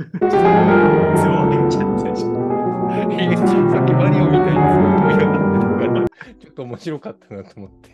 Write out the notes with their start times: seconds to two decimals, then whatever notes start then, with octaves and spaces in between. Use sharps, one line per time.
0.21 G#3 F#4
0.33 F3 G4
0.45 G#4
0.53 G#2 A4
0.67 G3 A#4
0.83 D#3
0.91 A#4
0.98 F#2
1.13 F#3 A4
1.29 C#3
1.44 C#2
1.59 B3
1.75 G3
1.89 A#2
2.05 B3
2.21 G#3
2.35 B2 G4
2.50 A3 G#4
2.66 F#3
2.81 B2
2.97 G#3
3.12 F3
3.27 A#2
3.42 G3 F#4
3.57 D#3
3.72 C3
3.88 F#3
4.03 D3
4.18 D#2
4.33 F#3 F#4
4.49 D3
4.56 G#4
4.64 F#2
4.79 G3 A4
4.95 D#3
5.02 A#4
5.10 G2
5.26 B3
5.41 G3
5.55 A#2
5.71 G#3
5.86 B2